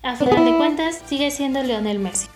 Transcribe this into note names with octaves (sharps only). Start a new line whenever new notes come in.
D4
B3
G#4
E4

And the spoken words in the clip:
A final de cuentas, sigue siendo Lionel Messi.